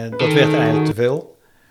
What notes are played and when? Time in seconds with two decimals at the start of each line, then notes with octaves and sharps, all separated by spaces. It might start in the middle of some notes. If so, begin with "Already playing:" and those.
0.12 B4
0.20 D#3 A4
0.44 A4
0.48 G#4
0.62 F#4
0.70 G#4
0.76 F#4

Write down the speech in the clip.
dat werd eigenlijk te veel.